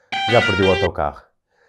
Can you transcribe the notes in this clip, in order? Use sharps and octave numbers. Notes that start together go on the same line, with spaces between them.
G5
B3
A#4
G4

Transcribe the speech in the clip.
Já perdi o autocarro.